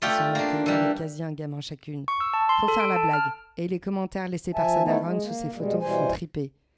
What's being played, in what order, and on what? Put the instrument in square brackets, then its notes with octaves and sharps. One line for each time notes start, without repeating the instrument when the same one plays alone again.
[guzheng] A3 F4 G4 A4 D5 G5
A#3 D4
E3 G3
[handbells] C#6
E6
A5
C6
A4
D7
A5
F6
[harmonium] F3 E5 G#5 A5
A3 B3 D#4 E4
G#3
A#3
B2 G3 G#3
B2 E3 G3 C5 G#5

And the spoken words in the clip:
qui sont maquées avec quasi un gamin chacune. Faut faire la blague. Et les commentaires laissés par sa daronne sous ses photos font triper.